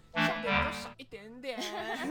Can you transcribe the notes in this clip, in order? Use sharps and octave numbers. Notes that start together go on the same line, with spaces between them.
E3 A3 D4
D#2 D3 G3